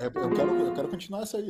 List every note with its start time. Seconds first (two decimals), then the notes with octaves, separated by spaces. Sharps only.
0.16 F#4
0.24 F3
0.31 G#3
0.39 F4